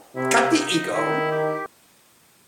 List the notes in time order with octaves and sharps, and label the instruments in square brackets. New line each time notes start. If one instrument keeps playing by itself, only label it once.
[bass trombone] C3 [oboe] E4
[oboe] D#4
[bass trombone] D#3 [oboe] E4
[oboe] G4